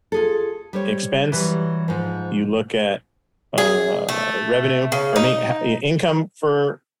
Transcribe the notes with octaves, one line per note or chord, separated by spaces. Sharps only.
F4 G#4 A4
G3 C5 C#5
E3 F#3 G3
G#2 F3
G#4
A3
C#3
D#4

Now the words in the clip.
expense, you look at uh, revenue or me, income for